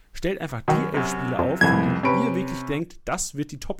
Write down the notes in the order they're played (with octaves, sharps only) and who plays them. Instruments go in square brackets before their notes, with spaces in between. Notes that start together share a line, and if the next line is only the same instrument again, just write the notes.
[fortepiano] F#2 [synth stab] B2 D#3
[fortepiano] F#2 C3
[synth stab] F2
[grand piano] C2 F2 [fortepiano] E3 [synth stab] G#6
[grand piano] C3 D7 [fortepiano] C#4 B4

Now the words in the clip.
Stellt einfach die elf Spieler auf, von denen ihr wirklich denkt, das wird die Top